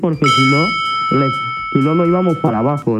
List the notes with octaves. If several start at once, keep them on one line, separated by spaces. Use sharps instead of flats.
E6 C#7 G7